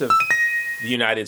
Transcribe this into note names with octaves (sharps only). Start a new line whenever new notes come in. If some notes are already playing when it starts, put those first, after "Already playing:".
E6
D#7
A#6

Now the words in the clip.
of the United